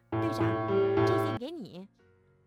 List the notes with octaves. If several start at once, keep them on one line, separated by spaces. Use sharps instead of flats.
A2
A2
G3
A2